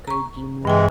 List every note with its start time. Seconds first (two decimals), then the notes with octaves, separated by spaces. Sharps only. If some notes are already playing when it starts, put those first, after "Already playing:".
0.07 A#5 C#6
0.65 G2 E3 G#3 G5 G#5